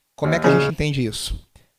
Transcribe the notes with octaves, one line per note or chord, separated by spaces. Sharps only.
D#2
C#3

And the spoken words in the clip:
Como é que a gente entende isso?